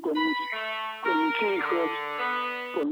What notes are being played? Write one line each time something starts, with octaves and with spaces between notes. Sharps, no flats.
B5
A3
A#4
D3
B3